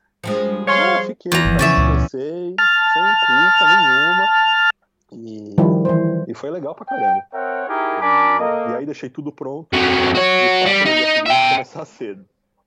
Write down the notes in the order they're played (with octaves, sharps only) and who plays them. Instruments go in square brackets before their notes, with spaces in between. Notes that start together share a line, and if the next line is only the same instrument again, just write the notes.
[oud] F3 G3 G#3
[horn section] C#5 F5 C6
[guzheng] E2 A#5
[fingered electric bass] G1 A#2 F3
[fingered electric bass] C#3 F3 [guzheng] C#4 D5 E5
[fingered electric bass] C#2 A#2 C#3
[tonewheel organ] A5 F6
[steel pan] D#3 F3 G3 E4
E3 C5
[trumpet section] G5
C4 A#4 C#5 E5 F#5 G5
D#4 E4 G4 G#4 A#4
D4 A#4 G#5 A5 B5 D6
A#3 A4 D#5
[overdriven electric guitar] F2 F#3
F#4 C#5
G3
D#4
E5 G5